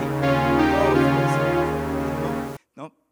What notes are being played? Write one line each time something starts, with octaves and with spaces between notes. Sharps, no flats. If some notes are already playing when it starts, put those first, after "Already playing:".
Already playing: D#2 C#3
C#4 F4
D#4 G4
C#4 F4